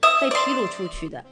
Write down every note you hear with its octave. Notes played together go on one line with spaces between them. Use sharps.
E5 D#6
D5 C6